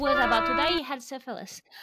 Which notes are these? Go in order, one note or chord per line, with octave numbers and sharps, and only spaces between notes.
D5
F4
E4